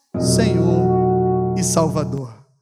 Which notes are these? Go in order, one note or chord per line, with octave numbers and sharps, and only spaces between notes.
F1 B2 F#3 F4 F#4 D#5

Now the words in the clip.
Senhor e Salvador.